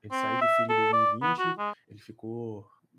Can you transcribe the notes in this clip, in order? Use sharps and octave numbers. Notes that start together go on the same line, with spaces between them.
C4
E5
A4
D5
B3
F#4
G#3